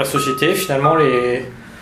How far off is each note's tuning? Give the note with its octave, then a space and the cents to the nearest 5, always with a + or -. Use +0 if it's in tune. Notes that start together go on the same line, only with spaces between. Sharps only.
D#6 +35
D#6 -35